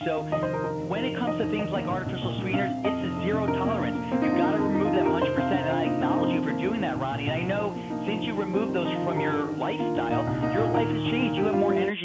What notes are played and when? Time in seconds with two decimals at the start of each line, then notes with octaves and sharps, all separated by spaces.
0.01 D#2 F5
0.17 D#3
0.32 F1 D#5
0.43 C5
0.48 F1
0.53 A#4
0.64 D#3 A#4
0.79 F1
0.96 D#3 A#4
1.12 F1
1.27 D#3 D#5
1.43 D#2
1.59 D#3 D#5
1.75 A#3
1.90 C2
2.06 C2
2.22 A#2
2.38 G3
2.53 C3 F5
2.69 C3
2.85 F2 D#5
3.00 F1
3.16 F2
3.33 C3
3.48 C3 A#4
3.64 A#3
3.80 A#1
3.95 A#3
4.11 A#3 C4
4.22 D#4
4.27 A#1
4.32 F4
4.43 D#3 D#4
4.59 F2
4.75 D#3 D#4
4.85 F4
4.90 D#3
4.96 G4
5.06 F2 A#4
5.22 C3 C5
5.37 C3 F5
5.54 C3
5.70 G2 F4
5.85 A#3 D#4
6.01 G2 C4
6.11 D#4
6.16 F3
6.22 C4
6.32 D#3
6.48 A#3
6.64 D#2
6.80 D#2
6.95 C2
7.11 A#2
7.27 C2
7.43 F3
7.58 F3
7.74 A#3
7.90 A#3 D#4
8.06 F3
8.22 D#2
8.38 G3
8.53 G3 C4
8.69 D#3
8.85 F3 D#4
8.95 F4
9.01 G1
9.06 G4
9.16 G1 A#4
9.32 G1
9.48 D#3
9.64 D#3
9.79 A#3 F4
9.95 D#2
10.11 A#2 D#4
10.27 C2
10.42 A#3 D#4
10.53 F4
10.59 A#2
10.74 D#2 A#4
10.90 D#3
11.06 D#2
11.21 A#3
11.37 G2 G4
11.53 G3 F4
11.69 G3